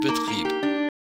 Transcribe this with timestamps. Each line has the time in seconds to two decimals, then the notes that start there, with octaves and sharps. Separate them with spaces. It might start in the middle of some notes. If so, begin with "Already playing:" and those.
Already playing: D#4
0.09 A#3
0.28 A#3
0.45 G4
0.63 D4